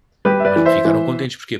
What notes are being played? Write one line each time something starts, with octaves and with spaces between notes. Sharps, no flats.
G3 G4 B4
E5
B4 D5
E3
C5 E5
E3